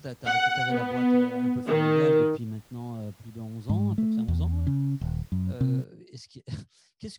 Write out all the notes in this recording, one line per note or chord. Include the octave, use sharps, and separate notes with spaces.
F#5
B3
D#3
G#2
A3
E2
C#3
D#1
F#2
C3